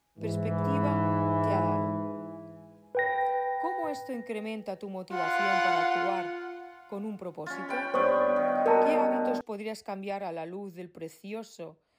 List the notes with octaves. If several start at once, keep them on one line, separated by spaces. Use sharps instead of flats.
G#2 E3
B4 G5 A#6
F4 F#5
C#4 F4
B4 G5
G2 B3 C5 C#5 C#6
D#3
B2 A#4 A5 A#5